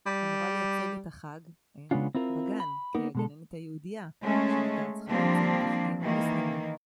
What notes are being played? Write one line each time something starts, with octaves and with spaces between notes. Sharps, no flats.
G3
C#3 G#3 B3 C#4 D4 F4
C4 E4 F4 A#4
B5
A#3 B3 D#4 A#4
B2 G#3 A4
G#3 A3 C#4
F3 G3 A#3 C4 D4
D#3 E3 A#3